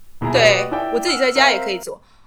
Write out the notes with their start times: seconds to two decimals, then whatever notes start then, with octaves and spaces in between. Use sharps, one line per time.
0.21 D#1 B2 E4 G#4 A#5
0.35 F#4 G4 B4 D5 D#5 F#5
0.71 E4 D5 G5
1.06 F#5 E6 F6
1.35 C4 A#4 E5 F5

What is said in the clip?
对我自己在家也可以做。